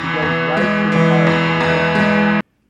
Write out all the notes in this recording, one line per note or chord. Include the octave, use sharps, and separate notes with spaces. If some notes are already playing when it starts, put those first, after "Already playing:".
Already playing: E2 E3
E2
G#3
E3
E2
E2
G#3